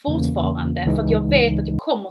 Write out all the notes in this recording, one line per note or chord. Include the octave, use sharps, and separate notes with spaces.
E2 C#3 E3 A#3 C#4
C#2 C#3 E3 G#3 D#4